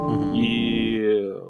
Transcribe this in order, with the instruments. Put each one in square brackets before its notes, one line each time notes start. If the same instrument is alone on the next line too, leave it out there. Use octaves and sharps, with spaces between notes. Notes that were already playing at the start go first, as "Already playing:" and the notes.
Already playing: [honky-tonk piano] D3 E3 [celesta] D4 A4 D5 G5 C6
[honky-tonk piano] C3
A#2
G2
F2